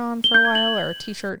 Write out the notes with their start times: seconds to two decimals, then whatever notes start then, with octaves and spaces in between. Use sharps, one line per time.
0.24 G7
0.34 G6
0.45 G#6
0.55 F#7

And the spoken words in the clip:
on for a while or a t-shirt